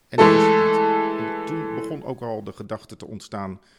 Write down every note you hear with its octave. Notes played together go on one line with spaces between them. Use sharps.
E3 G#3 A3 A4